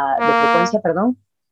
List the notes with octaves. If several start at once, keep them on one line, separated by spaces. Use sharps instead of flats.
A#3